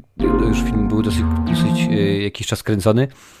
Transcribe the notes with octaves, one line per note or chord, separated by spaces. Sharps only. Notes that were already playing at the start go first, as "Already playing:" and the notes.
G1 C3 A#3 F4
E2
E3 F3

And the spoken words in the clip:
no już film był dosyć, dosyć e, jakiś czas kręcony